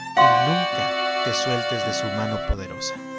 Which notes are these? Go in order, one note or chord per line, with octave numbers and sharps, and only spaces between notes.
F#4 D5 F5 F#5 C6